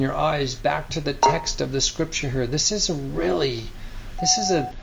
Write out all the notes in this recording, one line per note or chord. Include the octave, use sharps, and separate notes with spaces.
G#4 A#5
F#5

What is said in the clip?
your eyes back to the text of the scripture here. This is a really, this is a